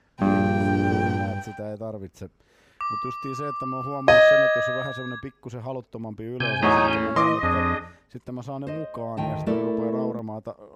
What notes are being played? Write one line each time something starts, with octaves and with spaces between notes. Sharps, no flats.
A#1 G2 G5
D6
D#5 G#6
C3 G#5 G6
E2 A2 F#3 D#4 C#5
C#4
E3 D#5 C6 D6
F2 D4 G#4
C5 D#5
D2 G#2 D#3 G5 A5
A3 E4 A4 A#4 D5